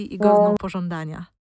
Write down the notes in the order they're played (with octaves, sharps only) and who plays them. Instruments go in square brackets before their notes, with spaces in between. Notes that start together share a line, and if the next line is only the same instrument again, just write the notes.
[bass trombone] G#3